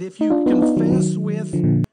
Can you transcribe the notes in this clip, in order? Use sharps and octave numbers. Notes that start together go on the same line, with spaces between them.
D#4
D4 F4
B3 D#4
B3 D#4
D#3 F#3
D#3 F#3
D3 F3
A#2 D3